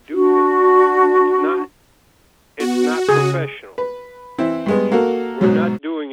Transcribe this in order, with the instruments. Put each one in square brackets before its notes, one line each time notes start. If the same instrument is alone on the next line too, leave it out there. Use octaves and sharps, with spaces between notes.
[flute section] D4 F#4
[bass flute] B3 [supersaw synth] F#4
[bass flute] C#3 [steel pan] G#4
[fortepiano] B4
E3 C4 E4
G2 G#3 B3
A#3 F#4 A4 A#4
G#2 B2 F#3